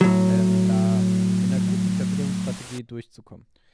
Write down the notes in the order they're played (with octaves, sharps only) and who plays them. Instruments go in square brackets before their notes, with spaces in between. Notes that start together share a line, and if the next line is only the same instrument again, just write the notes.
[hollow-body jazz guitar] A2 F#3